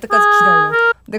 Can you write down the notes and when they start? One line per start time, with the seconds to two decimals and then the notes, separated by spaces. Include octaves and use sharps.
0.11 G#4
0.71 A#4